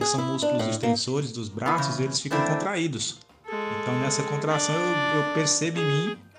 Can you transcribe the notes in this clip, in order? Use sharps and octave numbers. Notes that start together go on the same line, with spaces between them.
G#4
E4
D4
A2
A#3
B3 E4
C#3 E3
E3 A3 A#3 C4 D4 E4
G#3 A4
D4 D5
G#4